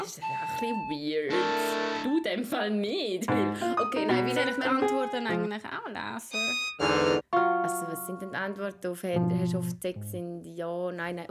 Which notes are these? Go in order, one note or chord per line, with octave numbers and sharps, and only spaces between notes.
A5
A3 D4 E4 A#4 A5
G#2
F4
D#6
D#4
B2
B4
C4
G#4
F3
D#6
E2 G#2 D3 D#4 F6
F#3 F4 C#6 F6
G#2 B2 F3
G#2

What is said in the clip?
Das ist auch ein bisschen weird. Du in dem Fall nicht, weil... Okay, nein, wie nennt die man... Antworten eigentlich auch lesen? Also, was sind denn die Antworten auf «Hast du oft Sex?» sind ja, nein, nein.